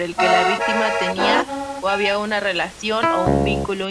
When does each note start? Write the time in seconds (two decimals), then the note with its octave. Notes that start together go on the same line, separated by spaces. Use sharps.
0.19 A3 F#4 F5 F#5 A#5 E6
0.60 A#4 C#5 E5 G#5 A#5
1.18 B3 C4 D4 F4 B4 C#5
1.46 C#4
1.87 G#5
3.03 E4
3.26 C#2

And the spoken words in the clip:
el que la víctima tenía o había una relación o un vínculo